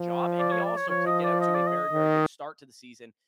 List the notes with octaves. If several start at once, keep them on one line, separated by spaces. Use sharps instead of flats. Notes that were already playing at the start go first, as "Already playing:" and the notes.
Already playing: F3
D5
C#5
D5
C#5
F3 C#5
D#5
D5
D#5
D5
D#5
D#3